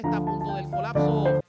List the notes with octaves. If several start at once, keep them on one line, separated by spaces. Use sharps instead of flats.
D2 D3 F3 A#5
A5
A5
G5
F5
D2 D3 F3 D5
C5